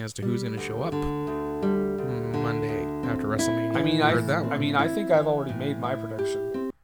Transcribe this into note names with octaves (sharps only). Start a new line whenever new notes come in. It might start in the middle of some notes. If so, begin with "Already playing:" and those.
G3
D2
D3
D2
G3
D2
D3
D2
C4
E4
E3
A2
C4
E4
E3
A2
E4
G4
C4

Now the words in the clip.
as to who's going to show up Monday after WrestleMania. I mean, I heard that one. I mean, I think I've already made my prediction.